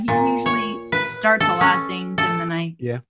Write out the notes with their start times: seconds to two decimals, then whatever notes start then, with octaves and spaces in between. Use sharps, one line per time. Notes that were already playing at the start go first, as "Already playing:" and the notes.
0.08 A#2
0.46 C#5
0.92 B4
1.40 A4
1.61 C#4
2.18 A4